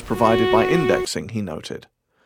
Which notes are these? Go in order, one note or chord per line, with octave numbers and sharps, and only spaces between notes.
F#4